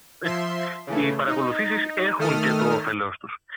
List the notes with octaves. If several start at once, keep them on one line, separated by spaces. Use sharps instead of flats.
F3 E5 C6
C#3 E3 A3
D#4
D#3 A3 A4 D#6 F6